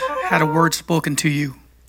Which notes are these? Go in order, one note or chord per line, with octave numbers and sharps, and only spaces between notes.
C5
D4
C5
F#4
A#4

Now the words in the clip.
had a word spoken to you